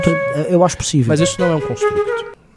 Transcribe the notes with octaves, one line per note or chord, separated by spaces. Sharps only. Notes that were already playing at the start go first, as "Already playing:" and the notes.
Already playing: C#5
C#5
B4
G#4
G#4
G#4
B4
A#4